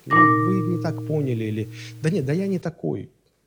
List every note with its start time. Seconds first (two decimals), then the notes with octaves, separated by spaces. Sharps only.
0.10 A#2 D#4 D6 A#6